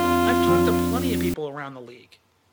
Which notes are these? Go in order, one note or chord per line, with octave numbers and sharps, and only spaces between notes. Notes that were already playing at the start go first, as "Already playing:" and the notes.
Already playing: F2 F3 D4 F4
F2 F3 D4